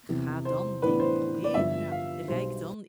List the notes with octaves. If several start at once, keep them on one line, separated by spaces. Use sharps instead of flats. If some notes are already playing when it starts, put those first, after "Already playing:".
E2 C3 E3
C5
A2 E3 B3 D4 B4
C5
D5
G1 G2 F3 E5
F5
B1 B2 G3 C5